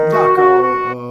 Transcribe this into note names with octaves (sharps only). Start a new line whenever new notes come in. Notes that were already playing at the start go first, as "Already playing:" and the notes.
Already playing: D#3
F#4
F#4
F#4